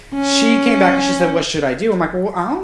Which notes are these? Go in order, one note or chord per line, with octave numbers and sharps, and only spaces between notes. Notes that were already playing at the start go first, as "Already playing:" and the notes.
C#4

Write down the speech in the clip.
she came back and she said, "What should I do?" I'm like, "Well, I don't